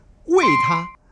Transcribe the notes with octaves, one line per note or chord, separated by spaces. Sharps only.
C6 C7 D7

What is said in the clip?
为他。